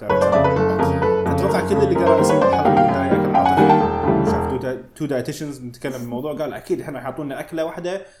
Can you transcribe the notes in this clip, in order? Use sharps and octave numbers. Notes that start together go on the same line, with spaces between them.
F#1 B4 C#5
C5 D5
F2 C#3 D5 E5
A4 B4
F#1 A4
F2 C#3 A#4
F#1 A4 B4
F2 C#3 A4
F#1 A#4
F2 C#3 A4
F#2 A#4
A#4 C5
D#3 G3 A#3 A#4 C5
B4 C#5
F#2 C5 D5
F#5 G#5
D#3 G3 A#3 F5 G5
F5 G5
F#2
D#3 G3 A#3
F#2 F5 G5
F#5 G#5
D#3 G3 A#3 F#5 G#5
G5 A5
E1
D2 C#3 E3 G3
E1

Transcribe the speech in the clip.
at a time أكيد أتوقع أكيد. كل اللي قرأ اسم الحلقة من البداية أكل عاطفي وشاف two dietitians بنتكلم بالموضوع قال أكيد إحنا يحطوا لنا أكلة واحدة